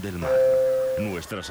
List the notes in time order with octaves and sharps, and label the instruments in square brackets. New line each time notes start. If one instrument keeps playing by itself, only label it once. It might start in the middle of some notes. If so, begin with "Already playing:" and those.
[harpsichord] C3